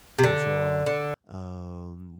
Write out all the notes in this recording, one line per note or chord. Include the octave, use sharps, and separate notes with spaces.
C3
D3
D3